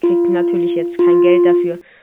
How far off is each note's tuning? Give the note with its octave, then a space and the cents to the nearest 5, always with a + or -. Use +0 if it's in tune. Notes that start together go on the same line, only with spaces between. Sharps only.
F4 -20
F4 +5